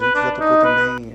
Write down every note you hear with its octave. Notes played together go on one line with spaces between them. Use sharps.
B4
D4
D#4
B4